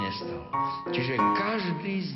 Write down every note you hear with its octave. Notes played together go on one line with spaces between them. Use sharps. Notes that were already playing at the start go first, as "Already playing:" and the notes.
Already playing: B5 D#6
F3 B3
C#3 A#5 C#6
F3 B3
G#2 A#5 C#6